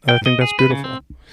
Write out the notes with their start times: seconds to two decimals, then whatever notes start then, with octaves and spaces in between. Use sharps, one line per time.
0.09 G5
0.26 D#5
0.41 G#4
0.59 B4
0.71 C#3
0.84 C4